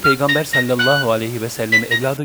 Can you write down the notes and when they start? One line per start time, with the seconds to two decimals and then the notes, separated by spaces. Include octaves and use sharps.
0.04 F6
0.28 A#6
0.53 A#6
0.79 F#6
1.72 B6
1.91 A#6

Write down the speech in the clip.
Peygamber sallallahu aleyhi ve sellemi evladı